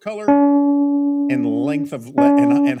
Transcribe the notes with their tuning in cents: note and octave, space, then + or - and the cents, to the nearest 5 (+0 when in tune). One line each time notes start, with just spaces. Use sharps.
C#4 +45
C#4 +45